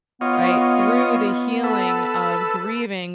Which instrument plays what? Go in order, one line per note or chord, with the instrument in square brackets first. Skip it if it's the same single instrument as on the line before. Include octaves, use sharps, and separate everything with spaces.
[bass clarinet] B3 [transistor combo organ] F4 C#5 D#5
[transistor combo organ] A4 B4 E6